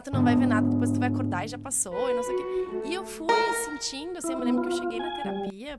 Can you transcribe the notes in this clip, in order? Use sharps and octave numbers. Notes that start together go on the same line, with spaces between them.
G#2 D3 B3 D4
B4
F#4
A3
A#4
E4
B3
F4
G#5
G3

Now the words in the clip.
tu não vai ver nada, depois tu vai acordar e já passou e não sei o quê. E eu fui sentindo, assim, eu me lembro que eu cheguei na terapia